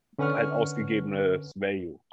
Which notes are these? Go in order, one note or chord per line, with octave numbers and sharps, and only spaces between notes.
D3 C#4 B4 F#5 C#6 F6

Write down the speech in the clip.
halt ausgegebenes Value.